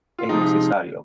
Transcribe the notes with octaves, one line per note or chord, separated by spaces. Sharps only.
F4
C3 F3 G#3 D#4